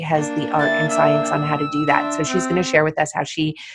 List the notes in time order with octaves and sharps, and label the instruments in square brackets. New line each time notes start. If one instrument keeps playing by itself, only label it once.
[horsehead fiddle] A#3 D4
[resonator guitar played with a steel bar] D3 C4 E4 [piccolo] A6
[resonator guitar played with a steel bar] E2 D5 E5 [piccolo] E6
[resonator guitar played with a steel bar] F2 G3
[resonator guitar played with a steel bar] C#3 C5 E5 [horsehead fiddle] D4
[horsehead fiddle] C4